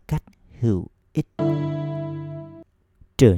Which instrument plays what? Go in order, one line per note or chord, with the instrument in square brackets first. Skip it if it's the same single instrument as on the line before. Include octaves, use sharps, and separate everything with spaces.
[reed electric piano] G2 D3 [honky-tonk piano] E4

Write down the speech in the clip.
cách hữu ích. Trở